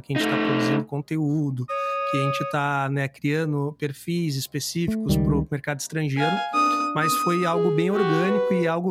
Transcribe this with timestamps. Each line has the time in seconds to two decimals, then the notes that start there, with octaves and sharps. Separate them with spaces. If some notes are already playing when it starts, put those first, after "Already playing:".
0.16 A3 D#4
1.70 C#5 D#6
4.88 A3
5.09 C#2 D#3 G3
6.17 F5 G#5
6.53 D4 D#6
7.02 D#6
7.52 G#4
7.91 F#4 G4
8.28 B4